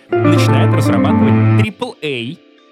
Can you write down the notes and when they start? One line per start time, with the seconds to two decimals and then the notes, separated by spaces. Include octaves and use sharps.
0.13 A2 F4
0.25 D4
0.37 C4
0.48 A3
0.61 A3
0.73 C4
0.85 G2 D4
0.98 C4
1.10 A3
1.21 A2 A3